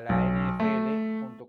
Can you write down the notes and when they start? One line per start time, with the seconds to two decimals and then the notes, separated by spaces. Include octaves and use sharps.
0.09 B1
0.60 A3